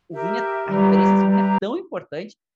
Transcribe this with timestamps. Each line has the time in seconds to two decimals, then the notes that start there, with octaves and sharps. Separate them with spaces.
0.11 G4 A#4 E5
0.68 G3 G4 B4 E5 A#5
1.26 G4 B4 E5 A#5